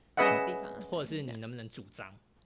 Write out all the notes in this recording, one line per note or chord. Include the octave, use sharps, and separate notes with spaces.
C#4 G#4 B4 D#5 E5 F#5